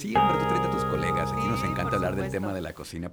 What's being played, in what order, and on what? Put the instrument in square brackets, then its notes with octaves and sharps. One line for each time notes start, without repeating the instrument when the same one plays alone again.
[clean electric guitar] C2 [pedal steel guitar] G#4 A#4 [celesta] G#5 [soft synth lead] D#6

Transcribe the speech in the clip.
Sí, hombre, tú tráete a tus colegas. Aquí Sí, nos encanta hablar del tema de la cocina.